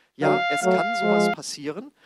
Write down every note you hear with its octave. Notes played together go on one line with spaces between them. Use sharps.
D3 F#3 F5
F#3 A3 F5
F3 G#3